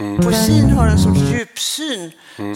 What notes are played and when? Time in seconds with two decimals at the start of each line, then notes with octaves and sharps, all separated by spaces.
0.19 F3
0.32 A3
0.48 A2
0.63 C2
0.80 D#2
0.94 F#2
1.16 C#3